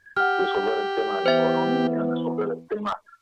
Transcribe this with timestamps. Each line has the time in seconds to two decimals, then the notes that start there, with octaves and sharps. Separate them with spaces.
0.17 G4 F#5 F6
1.26 E3 B3 C5 E5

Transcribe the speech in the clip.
resolver el tema de la economía, resolver el tema